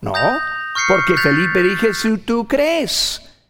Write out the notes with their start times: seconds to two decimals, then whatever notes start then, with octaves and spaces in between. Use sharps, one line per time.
0.14 D#6 G6 A#6 F7
0.75 C#6 F6 G6 C7 C#7
1.17 F#6 G6 A6 B6 F7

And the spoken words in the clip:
No, porque Felipe dije, si tú crees,